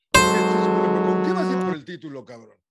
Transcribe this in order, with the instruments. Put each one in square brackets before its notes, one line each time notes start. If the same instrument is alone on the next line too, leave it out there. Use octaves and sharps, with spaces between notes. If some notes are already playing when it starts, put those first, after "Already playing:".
[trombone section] G#1 G#3 A4 [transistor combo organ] F#3 [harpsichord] C5